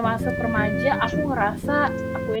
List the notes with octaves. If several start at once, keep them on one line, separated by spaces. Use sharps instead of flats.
F2 D5
E2
F2
F2
G2
F2
E2 G2
F2 A2 C5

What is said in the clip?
masuk remaja aku ngerasa aku